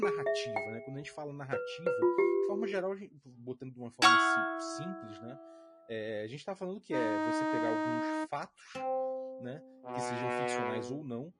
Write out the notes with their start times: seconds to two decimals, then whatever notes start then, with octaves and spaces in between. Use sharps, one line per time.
0.02 G#4
0.26 E5
0.56 G5
1.53 B4
1.86 B4
2.02 F4
2.18 G4
4.02 E4 F#5 C#6 F6
6.92 D#4
8.75 C4
9.86 B2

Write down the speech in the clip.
narrativa, né? Quando a gente fala narrativa, de forma geral, botando de uma forma sim, simples, né? É, a gente está falando que é você pegar alguns fatos, né? Que sejam ficcionais ou não,